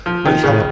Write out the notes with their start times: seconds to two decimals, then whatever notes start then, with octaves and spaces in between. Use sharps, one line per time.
0.06 F3
0.25 D#3
0.44 C#3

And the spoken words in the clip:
weil ich habe ja.